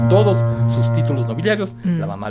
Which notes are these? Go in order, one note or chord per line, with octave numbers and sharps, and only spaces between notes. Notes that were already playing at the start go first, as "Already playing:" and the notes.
Already playing: A#2
A#2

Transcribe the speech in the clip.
todos sus títulos nobiliarios. La mm. mamá